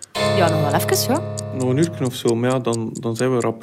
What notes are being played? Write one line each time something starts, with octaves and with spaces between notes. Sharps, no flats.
G#2 C#3 F4 A4 G#5 C6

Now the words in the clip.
Ja, nog wel even, ja. Nog een uur of zo, maar ja, dan, dan zijn we rap.